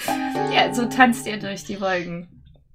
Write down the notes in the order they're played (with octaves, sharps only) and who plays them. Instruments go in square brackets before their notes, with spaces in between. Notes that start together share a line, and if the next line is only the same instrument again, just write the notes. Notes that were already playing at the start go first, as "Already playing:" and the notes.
[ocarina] C4 [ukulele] D#4 [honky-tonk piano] G5 G#5
[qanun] D3 F#4 [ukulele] G#4 A4 D5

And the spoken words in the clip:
Ja, so tanzt ihr durch die Wolken.